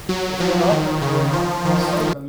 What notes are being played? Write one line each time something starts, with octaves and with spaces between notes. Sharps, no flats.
F#3
F3
D#3
C#3
F3
D#3